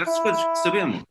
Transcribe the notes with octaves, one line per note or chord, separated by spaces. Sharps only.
E4